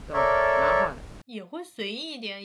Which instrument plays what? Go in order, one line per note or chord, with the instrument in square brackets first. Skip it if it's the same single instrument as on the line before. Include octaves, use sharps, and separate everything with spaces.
[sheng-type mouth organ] A4 A#4 C#5 D5 E5